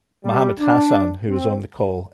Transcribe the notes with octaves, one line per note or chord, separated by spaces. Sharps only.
G3
D4
C4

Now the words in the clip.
Mohammed Hassan, who was on the call